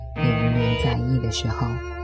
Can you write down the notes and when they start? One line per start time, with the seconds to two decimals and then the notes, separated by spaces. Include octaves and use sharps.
0.16 D#3 E3
0.53 A#4 B4